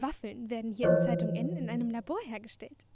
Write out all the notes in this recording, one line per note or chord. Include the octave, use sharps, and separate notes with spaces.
E3 F3 C5 C#5 D#5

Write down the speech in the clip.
Waffeln werden hier in Zeitung N in einem Labor hergestellt.